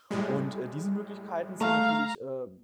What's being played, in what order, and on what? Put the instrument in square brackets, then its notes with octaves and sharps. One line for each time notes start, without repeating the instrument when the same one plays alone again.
[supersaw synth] A2 G3 G#3
[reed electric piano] A3 [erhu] F5 [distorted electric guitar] A#5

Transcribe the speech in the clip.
Und äh, diese Möglichkeiten sind natürlich, äh,